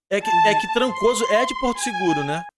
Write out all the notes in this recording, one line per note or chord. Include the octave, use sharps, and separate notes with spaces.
A5
C6
G#5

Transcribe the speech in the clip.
É que, Uhum. é que Trancoso é de Porto Seguro, né?